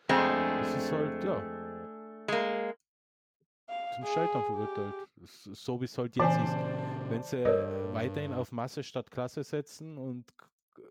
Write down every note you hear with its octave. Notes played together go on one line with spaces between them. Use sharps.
F2 G#3 A3 C4 D4 G#4
G#3 A#3
F5
G#4
G4
A#2 C#3 E3 C5 D5 G#5 A5
G2 A4 A#4 C#5 D#5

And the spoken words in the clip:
Es ist halt, ja, zum Scheitern verurteilt. So wie es halt jetzt ist. Wenn sie äh, weiterhin auf Masse statt Klasse setzen und